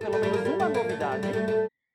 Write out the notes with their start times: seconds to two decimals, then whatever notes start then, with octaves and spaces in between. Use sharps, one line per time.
0.01 A3
0.13 A3
0.23 G3
0.34 A#3
0.45 G3
0.60 A3
0.74 A#3
0.89 A3
1.00 G3
1.12 A3
1.23 G3
1.33 A3
1.48 A3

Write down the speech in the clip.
pelo menos uma novidade